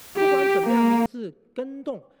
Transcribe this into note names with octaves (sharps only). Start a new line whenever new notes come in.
G4
A#3